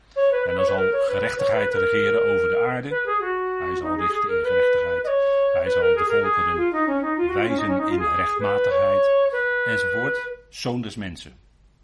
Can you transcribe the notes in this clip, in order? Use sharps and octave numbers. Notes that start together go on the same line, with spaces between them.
C#5
B4
B4
C#5
B4
A#4
C#5
B4
C#5
B4
B4
A#4
B4
G#4
F#4
D#4
G#4
G#4
A#4
B4
D#5
C#5
B4
A#4
G#4
A#4
G#4
F4
D#4
C#4
D#4
F4
F#4
F4
C#4
D#4
C#4
D#4
F4
G#4
B4
C#5
B4